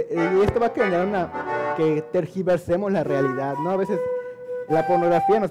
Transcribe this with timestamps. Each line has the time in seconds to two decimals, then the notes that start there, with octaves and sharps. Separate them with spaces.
0.16 C#4 D4 G4 A4 F#5
0.31 A2 C4
0.79 G4 G#4 B4 D5 F#5
0.94 E2
1.31 E3 F#3 G#3 C4 D4
1.45 B2 D3 D#3 D4 F#4
3.04 F#4
3.54 B5
3.88 B4
4.46 B4
4.69 G5
5.12 G5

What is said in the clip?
y esto va a generar una que tergiversemos la realidad, ¿no? A veces la pornografía nos